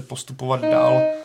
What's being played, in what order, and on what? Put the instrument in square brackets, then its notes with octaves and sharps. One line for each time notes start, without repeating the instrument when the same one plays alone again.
[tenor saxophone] D#4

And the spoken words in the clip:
postupovat dál